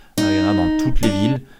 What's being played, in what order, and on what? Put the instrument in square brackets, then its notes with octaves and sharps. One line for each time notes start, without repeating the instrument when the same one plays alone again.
[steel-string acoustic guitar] D#4
D4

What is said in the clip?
Euh, il y en a dans toutes les villes.